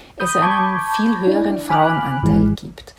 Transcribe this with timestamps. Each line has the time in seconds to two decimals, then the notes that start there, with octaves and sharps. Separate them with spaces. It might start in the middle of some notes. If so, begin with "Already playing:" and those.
0.20 B5 D#6 G6
0.42 A5 B5 C#6 D6 G6 G#6
1.27 D4 E4
1.69 G#5 B5 D6 F6 F#6
2.22 G#1 E3 G#3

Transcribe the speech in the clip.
es einen viel höheren Frauenanteil gibt.